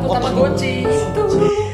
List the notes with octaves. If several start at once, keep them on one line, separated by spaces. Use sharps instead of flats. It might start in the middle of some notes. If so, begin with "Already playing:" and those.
Already playing: A1
G2 F3
F1 A4
C3 E3 G3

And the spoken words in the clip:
Tamagotchi. Tamagotchi. Itu dulu.